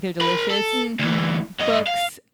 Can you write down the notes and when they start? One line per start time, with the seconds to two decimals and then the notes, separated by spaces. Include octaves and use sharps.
0.21 A#4 B5
0.51 A4
0.99 D2 E3
1.59 G2 D#5
1.87 F5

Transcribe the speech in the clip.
They're delicious. Mm-hmm. Books.